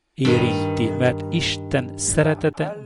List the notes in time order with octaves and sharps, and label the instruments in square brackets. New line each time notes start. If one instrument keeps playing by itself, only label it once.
[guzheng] G2 D#3 D#4